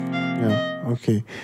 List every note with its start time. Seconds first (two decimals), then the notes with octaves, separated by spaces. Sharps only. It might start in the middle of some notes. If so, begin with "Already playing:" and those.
Already playing: C3 F3 A#3
0.12 F5
0.49 D#5